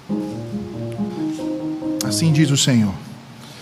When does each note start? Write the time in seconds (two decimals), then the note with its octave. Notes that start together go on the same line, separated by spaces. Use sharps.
0.09 G#3 D#4 C5
0.30 A#2
0.52 G#3 F4
0.73 A#2
0.95 G#3 F4
1.16 D#3
1.39 C4 D#4
1.60 D#3
1.82 C4 D#4
2.02 G#2
2.24 D#3 C4 F4